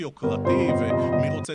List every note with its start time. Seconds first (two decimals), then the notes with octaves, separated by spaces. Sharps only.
0.23 G1 A#4
0.45 F2 C3 F3 C5
0.68 G1 D#5
0.90 F2 C3 F3 D#5
1.12 G1 D#5